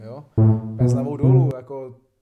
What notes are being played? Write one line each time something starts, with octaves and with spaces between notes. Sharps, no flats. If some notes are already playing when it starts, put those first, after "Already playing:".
A2
B2
C3